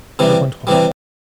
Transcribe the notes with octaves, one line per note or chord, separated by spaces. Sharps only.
C3 E3 G3
C3 E3 G3